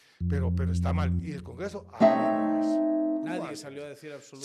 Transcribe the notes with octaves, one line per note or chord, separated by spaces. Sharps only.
F2
A3 C4 D#4 C#5 E5